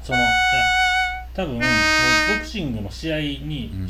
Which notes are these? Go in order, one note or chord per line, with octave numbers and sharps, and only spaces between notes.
F#5
D#4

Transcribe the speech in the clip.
そのいや多分もうボクシングの試合にうん。